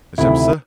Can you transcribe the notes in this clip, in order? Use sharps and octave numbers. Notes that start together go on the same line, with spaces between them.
D2 C3 D#3 E4